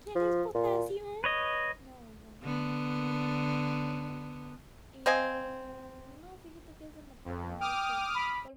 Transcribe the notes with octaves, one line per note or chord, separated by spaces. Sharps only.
F3
A#2
B4 C#5 D#5
D3 B3
C4 D#5 F5 G#5
F2
G5 D6 D#6 F6
B5